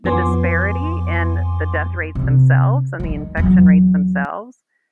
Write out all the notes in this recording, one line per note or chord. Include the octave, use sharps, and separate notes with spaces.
F2 F3 B3 G#5 C6 D6
C3
D#3 G#3
E2 F#3